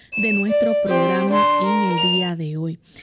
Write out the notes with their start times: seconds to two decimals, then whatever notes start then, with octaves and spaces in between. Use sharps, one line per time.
0.14 E7
0.48 D5
0.87 C4 G4
1.30 D4 C6
1.64 A#4
1.98 F7